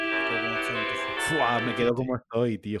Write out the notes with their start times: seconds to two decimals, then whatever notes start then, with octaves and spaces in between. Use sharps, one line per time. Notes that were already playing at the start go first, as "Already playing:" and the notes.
Already playing: E4 G4
0.12 F#2
0.33 F#3
0.54 B2
0.75 C4
0.96 E2
1.16 F#3 F#4 A4
1.37 B2
1.58 C4 E4 G4